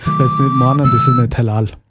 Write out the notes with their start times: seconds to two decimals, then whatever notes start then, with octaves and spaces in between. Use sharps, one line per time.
0.06 C3 D#3 F#3 A3 D6
0.84 C3 D#3 F#3 A3 E6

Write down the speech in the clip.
Nicht, weil es nicht meinen, das ist nicht halal.